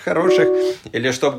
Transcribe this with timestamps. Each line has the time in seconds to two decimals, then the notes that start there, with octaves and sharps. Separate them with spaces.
0.21 E4
0.24 F#4
0.28 D5